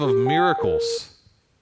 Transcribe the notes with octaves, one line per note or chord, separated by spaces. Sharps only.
G4
G5
A#4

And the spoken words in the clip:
of miracles.